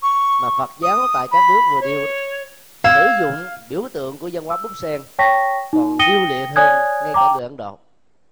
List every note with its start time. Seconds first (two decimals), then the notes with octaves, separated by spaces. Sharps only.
0.02 C#6
0.82 D#6
1.31 B5
1.80 C#5
2.84 F5 E6 G#6
4.50 E6
5.19 C#5 G5 A5 C#6 A#6 B6
5.73 D#4
5.99 G5 D#6 A#6 C#7 D#7 G7
6.56 C#5 D5 G#5 D#6 F#6 G#6
7.14 G5 A#5 D6